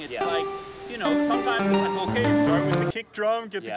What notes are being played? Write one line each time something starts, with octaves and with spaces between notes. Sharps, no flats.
G4
D4
G4
G3
A#5
A2
D4
D3
F3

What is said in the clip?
It's Yeah. like, you know, sometimes it's like, okay, start with the kick drum, get Yeah.